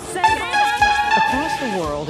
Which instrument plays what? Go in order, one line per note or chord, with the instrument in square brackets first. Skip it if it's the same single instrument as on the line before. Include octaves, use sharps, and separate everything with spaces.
[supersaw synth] A5
G#5
G#5
A5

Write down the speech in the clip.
Across the world,